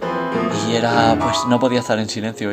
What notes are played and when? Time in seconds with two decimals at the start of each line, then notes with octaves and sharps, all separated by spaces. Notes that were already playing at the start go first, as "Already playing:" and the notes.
0.01 E3 F3 C4 B4 C5
0.32 B2 F3 A3 A#3
0.50 G#2 E3 F3
0.90 F2 A2 D3 D#3 G#3
1.20 E5 G#5 A#5 C#6 D6
1.32 B5 D#6